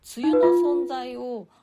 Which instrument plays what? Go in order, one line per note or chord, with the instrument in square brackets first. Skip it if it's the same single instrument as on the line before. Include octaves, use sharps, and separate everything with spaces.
[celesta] D#4
B4
F4